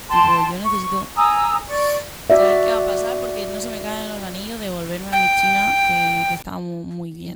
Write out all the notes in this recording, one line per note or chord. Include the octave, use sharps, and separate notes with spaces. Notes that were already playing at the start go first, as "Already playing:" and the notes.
G5 A5 C6
C#6
G#5 A#5 D#6 E6
D5 C#6
F#4 D5 E5
G5